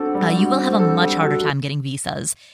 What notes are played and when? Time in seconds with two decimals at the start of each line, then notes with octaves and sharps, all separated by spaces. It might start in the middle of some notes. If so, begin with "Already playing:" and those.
Already playing: C4 D4 F#4 A4
0.14 G3
0.36 D4 F#4
0.58 C4
0.79 G4 A4
1.01 G3
1.22 F#4 A4